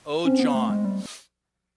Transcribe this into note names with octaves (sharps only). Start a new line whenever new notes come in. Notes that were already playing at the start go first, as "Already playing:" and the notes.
C4 C#4
B3
A3
G#3
G3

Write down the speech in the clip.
Oh, John.